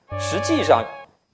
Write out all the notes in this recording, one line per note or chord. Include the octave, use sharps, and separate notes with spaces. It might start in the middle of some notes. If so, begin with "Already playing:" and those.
G2 C#5 D5 G#5